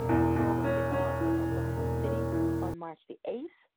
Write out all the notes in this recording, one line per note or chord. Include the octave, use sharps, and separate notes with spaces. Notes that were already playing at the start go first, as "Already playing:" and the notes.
Already playing: E1
E2
E2
C#4
C#4
E3
E1
E1
C#4
E3